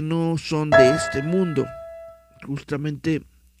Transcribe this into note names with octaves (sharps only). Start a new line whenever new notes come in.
E5 G#6